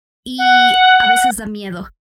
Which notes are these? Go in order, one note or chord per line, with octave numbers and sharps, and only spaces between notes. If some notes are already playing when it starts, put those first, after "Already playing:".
F#5